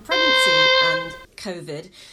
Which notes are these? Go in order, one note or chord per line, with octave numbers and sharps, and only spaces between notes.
C5